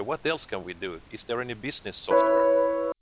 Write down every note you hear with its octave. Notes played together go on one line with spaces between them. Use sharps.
E4 B4 C#5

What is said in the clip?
what else can we do? Is there any business software?